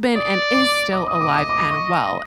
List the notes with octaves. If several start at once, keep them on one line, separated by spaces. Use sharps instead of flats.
D5 D#6
D6
D#5 D6
D#6
D6
D#6
D6
C#6